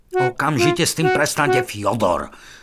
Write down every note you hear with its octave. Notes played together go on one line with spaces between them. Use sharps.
F#4
F4
F#4
F#4